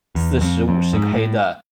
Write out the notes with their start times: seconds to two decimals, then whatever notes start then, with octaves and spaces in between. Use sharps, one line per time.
0.15 E2
0.41 F2
0.68 F2
0.93 G#2
1.13 A2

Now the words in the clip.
四十五十 K 的